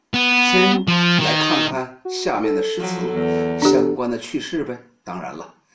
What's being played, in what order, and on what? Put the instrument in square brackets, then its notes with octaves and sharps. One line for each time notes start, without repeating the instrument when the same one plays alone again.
[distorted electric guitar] B3
F3
D#3
[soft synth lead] F#4
A4
[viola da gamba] F3 F#3
E2
[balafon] D4 G4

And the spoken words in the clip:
先来看看下面的诗词相关的趣事呗。”当然了。